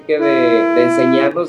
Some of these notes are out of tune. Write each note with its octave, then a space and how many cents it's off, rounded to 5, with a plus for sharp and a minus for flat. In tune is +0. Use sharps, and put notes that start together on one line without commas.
E4 +30